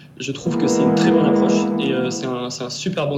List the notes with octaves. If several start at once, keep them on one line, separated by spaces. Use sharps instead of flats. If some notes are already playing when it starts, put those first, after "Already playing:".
E3 G#3 A#3 B3